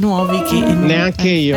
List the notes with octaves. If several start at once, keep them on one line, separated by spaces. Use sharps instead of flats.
C#5
E5
E4
A#3
D#4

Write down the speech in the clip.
nuovi che non- Neanche eh, io.